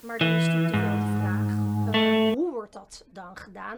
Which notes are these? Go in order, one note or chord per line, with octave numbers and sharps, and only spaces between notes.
E3
G#2
A3